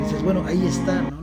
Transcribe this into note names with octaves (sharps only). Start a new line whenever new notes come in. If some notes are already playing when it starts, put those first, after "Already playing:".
Already playing: D#2 D#3 G#3
C3 F3 A#3 C#4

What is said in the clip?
dices, bueno, ahí está, ¿no?